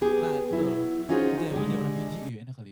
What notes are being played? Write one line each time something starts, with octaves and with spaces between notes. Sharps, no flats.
B3 G4 G#4
F#3 E4
C#4 D#4 F4 F#4 G#4 C5
D3 G3 G#3